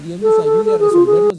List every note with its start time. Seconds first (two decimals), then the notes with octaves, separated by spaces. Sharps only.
0.23 A4
0.44 A4
0.65 A4
0.79 G#4
0.93 F4
1.06 G#4